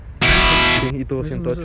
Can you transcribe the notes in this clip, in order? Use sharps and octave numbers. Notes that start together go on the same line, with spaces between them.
B2 E4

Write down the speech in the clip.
Ah, ¿en serio? Sí, y tuvo no 108.